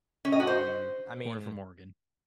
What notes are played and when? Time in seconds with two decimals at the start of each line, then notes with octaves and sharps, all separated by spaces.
0.25 C#4
0.32 D#5
0.40 F#4
0.47 C5